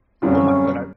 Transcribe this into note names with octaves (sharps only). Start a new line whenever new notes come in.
F#2 D3 G3 C4 C#4 F4